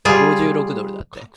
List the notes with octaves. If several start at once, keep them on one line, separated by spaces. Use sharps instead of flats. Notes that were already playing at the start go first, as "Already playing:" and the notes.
G3 F4 G#4